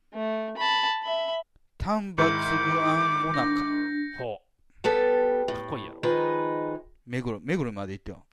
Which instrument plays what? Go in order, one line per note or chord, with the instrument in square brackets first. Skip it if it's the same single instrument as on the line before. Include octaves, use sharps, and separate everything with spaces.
[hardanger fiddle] A3
A5 B5
E5 B5
[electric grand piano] G#2 D#3 E4 [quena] D6 [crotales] G6 C#7
[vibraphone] D4 [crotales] A#6
[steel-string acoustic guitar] G3 B3 G4 A4
A2
D#3 F3 G#3 D#4 G#4 B4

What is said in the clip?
丹波粒あんもなか。ほう。かっこいいやろ。目黒、目黒まで行ってよ。